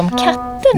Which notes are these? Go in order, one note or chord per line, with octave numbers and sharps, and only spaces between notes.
B3